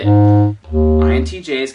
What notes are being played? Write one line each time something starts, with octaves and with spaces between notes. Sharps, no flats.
G#2
D#2